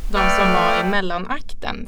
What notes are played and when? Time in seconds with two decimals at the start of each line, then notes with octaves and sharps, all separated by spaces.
0.16 A3 A4 B4 D5 G5 F6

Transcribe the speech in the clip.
De som mm. var i mellanakten.